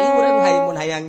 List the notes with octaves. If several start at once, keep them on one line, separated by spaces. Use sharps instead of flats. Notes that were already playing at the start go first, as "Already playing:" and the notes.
Already playing: C#4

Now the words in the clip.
ieu urang hayamun hayang